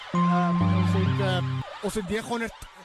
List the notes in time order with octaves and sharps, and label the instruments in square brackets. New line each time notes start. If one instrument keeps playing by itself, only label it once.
[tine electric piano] F3 C6
G2
C3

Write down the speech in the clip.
Ehm um, ons het uh, ons het 900